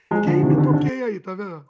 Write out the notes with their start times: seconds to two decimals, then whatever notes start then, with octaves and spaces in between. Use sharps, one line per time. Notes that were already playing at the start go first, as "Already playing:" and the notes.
0.11 F3 G#3
0.27 D3 F3
0.42 C3 D#3
0.58 D3
0.73 D3